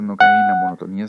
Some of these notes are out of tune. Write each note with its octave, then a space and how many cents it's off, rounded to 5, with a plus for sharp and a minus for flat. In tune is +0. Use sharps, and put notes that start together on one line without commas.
F#5 +0